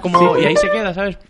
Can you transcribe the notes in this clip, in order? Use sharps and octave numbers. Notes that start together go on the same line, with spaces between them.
C6
A#4
B4
A#4
D5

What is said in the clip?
como, y ahí se queda, ¿sabes?